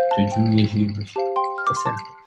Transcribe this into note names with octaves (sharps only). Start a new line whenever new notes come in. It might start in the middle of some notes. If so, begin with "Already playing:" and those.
Already playing: C5 F5
A5
G5
G4 C5 F5 A5
G5 C6
F6
D6
C6
A5 D6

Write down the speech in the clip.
Ter diminuir dívidas. Tá certo.